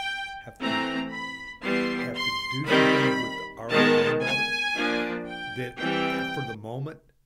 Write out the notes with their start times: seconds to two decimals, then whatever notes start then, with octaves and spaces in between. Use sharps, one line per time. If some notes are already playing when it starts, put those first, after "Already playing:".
Already playing: G5
0.60 E3 A3 C4 A#5
1.11 B5
1.63 E3 G3 B3 C6
2.15 C6
2.67 D#3 G3 C4 B5
3.71 D#3 G#3 B3 A5
4.23 G#5
4.75 F3 A#3 D4
5.27 G5
5.79 E3 G3 C4 G5